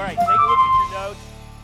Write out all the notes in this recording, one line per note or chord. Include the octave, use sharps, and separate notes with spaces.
F5
E6
D6
C6
C6